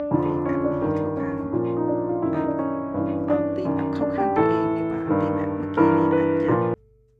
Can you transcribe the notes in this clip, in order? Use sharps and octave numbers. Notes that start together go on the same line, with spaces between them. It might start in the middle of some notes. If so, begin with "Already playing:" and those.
Already playing: D4
F2 D3 F3
C#4
D4
G2 D#3
C#4
A#2 F3
D#4
D4
F4
F#2 D#3 E4
D#4
D4
C#4
G2 E3
D4
F#2 D#3
D4
G4
A2 E3 A4
G2 D#3
G2 E3 A#4
B4
A#2 F3